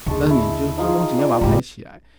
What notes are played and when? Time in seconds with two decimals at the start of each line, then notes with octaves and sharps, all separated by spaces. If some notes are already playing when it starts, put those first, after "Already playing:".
0.06 D#2 D3 G#3 A5 C#6
0.30 E4
0.78 D#4 F4 G#4
1.19 D5 G#5
1.41 F#1 G#2 G3 G4 A#5